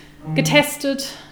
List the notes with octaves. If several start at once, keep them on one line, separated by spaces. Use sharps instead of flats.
D#3